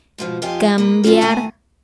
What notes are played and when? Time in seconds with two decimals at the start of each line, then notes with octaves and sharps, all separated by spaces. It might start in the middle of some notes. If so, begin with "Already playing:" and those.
0.18 G#2 B2 F3
0.42 F2 F4 G4 D#5 G#5
0.78 A#3 B4
1.03 A#2 F#3 C#4 E4 F4
1.21 D#2 A2 A3 E4 G#5 A#5